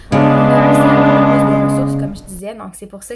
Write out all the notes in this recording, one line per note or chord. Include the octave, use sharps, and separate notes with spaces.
C#3 G#3 B3 D4